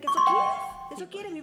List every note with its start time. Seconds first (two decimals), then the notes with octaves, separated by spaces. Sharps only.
0.07 C#6
0.17 C6
0.27 G5